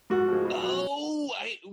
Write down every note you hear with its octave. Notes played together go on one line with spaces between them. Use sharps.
G#2 F#4
F3 G#3
B2
F#3